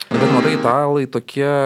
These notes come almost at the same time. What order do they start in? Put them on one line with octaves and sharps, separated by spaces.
G#3 C3 D#3 A#3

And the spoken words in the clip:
Nu, bet matai, italai tokie,